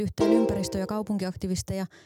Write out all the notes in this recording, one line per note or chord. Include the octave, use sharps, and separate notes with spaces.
E4 G4 A#4 C5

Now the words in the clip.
yhteen ympäristö- ja kaupunkiaktivisteja,